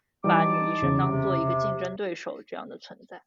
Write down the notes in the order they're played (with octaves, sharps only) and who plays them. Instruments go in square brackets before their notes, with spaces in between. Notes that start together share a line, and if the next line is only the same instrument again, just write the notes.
[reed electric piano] E3 G3 [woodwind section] D#4 A5 D6
[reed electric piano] E2 C#3
[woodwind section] C3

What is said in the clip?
把女医生当做一个竞争对手这样的存在。